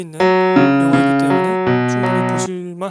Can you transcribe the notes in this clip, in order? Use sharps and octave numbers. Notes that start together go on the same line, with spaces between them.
F#3
C#3
C#3
F#3
B2
F#3